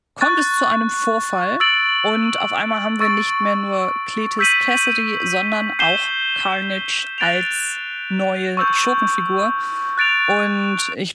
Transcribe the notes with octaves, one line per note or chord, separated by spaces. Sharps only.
C#6 F#6 A6
E6 A6 D7 F#7
C#6 E6 A6 D7
E6 G6 B6 D#7 F#7
G6 C7 E7 G7
F#6 A6 D7 F7
C#6 E6 G6
F#6 A6 D7 F7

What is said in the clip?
kommt es zu einem Vorfall. Und auf einmal haben wir nicht mehr nur Cletus Cassidy, sondern auch Carnage als neue Schurkenfigur. Und ich